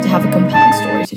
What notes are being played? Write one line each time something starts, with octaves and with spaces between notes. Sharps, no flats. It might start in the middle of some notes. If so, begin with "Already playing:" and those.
Already playing: C#3 G#3 B3 D#4
A2 G#3 D#4 G#4 A5